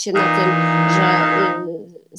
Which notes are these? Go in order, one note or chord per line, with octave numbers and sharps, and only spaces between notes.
A#2 E3 D#4